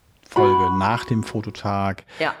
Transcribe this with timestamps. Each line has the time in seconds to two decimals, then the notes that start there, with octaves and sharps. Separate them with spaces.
0.36 F#4 B5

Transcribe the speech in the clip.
Folge nach dem Fototag, Ja.